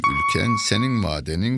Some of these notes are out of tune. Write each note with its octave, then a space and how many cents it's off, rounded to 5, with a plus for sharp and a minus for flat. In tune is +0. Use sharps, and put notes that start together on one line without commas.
C#6 +15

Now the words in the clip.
ülken, senin madenin,